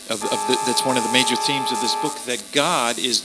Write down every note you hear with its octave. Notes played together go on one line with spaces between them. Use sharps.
G#4 A4 D5 D#5 A5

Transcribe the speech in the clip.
Of, of the, that's one of the major themes of this book that God is